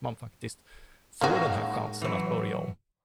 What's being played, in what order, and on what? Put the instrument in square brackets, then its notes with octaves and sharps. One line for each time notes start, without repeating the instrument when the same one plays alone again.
[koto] A2 G#3 D#4 [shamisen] A#3 F#4
[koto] E3 F#3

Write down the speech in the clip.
man faktiskt får den här chansen att börja om.